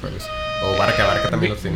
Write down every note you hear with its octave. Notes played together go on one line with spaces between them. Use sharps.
D#5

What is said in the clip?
juegues. O Barca, Barca también vi, los tiene.